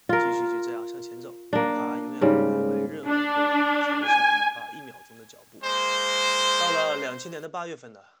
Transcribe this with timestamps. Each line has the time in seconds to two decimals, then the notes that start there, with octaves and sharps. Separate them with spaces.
0.09 F4 A#4
1.53 A#3 D4
2.21 G#2 C#3 G3
3.08 D4
4.07 G#5
5.63 G#3 A#3 C5